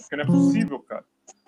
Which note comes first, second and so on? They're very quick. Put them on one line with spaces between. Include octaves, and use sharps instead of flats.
C3 F3 C#4